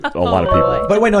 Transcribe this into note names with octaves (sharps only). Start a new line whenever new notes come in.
B4 C#5 D#5 C#6 E6